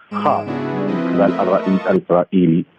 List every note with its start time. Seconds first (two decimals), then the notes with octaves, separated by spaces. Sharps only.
0.11 G#2 G#3 D7 E7
0.45 C#3 B3 D4 E4 F#4 G#4
0.87 F3 C4 E4 B4 D#5
1.27 A3 A#4 B4 D#5 E5
1.61 F4 D#5 A5 C#6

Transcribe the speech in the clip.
خاص من قبل الرئيس الإسرائيلي.